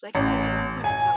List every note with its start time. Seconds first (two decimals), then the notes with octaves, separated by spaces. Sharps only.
0.15 A1
0.84 G#5